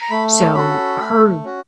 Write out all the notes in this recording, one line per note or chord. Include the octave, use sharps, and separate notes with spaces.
A#5
A3 B5
C#4 F#4 A4 B5
A3
C#4 F#4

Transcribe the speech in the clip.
So her